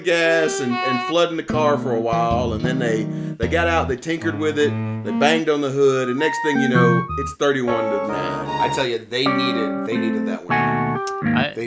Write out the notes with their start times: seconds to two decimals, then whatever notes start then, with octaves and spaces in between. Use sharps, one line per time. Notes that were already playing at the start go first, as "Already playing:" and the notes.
0.22 G4
0.72 F#4
1.50 B2 A3
2.13 E3
2.30 D#2 G#2
2.63 D#3 F#3 G3 A3
3.42 E2
4.20 G#2
4.59 A2
5.07 A#3
5.87 D#6
6.19 A#5
6.55 A#3 G5
6.75 C3 F3 C#6 G6
7.09 D#2 D#6
7.68 C#4 A4 C#5 C#6
8.09 C#2 D3 A#4 D#5
8.47 G#3 G#5 A#5
9.26 G3 C#4 D5
9.92 A3 C4
10.49 D#2 B2 A3 F#4 G#5
10.95 G4
11.22 D#2 G#2 A#3